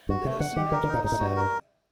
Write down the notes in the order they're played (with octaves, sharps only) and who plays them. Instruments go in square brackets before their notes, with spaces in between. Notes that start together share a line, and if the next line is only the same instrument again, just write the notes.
[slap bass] G2 [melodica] F#4
[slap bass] C3 [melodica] A3
[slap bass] D3 [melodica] F#5
[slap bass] D#3 [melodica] G4
[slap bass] D3 [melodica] A#4
[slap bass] D3
[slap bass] A#2 [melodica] D#4
[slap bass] G2 [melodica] D#4
[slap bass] A2
[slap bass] G2 [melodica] F#4
[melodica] A#4